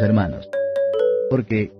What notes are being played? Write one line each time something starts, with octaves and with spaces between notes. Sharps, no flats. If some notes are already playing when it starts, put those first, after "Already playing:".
Already playing: D5
C#5
C#5
A4
B4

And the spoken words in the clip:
hermanos. Porque,